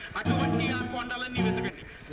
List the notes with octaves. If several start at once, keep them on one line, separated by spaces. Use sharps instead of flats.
G#2 E3 A#3 B3
C#4
A#3
B3
B3
B2 F#3 A#3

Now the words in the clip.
అటువంటి ఆ కొండలన్నీ వెతకండి.